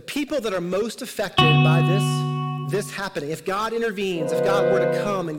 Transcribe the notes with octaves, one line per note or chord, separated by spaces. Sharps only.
D3 B3 F#4
D3 F3 B3 B4 C5 D#5